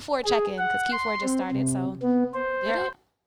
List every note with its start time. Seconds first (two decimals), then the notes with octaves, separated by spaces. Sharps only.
0.25 G#4
0.58 F#5
0.92 C6
1.23 C4
1.52 C3
2.02 B3
2.34 C5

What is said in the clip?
four check in because Q four just started. So Did it?